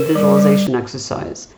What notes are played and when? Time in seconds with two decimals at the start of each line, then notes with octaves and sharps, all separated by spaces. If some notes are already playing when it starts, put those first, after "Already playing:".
Already playing: A#4
0.15 G3
0.36 G3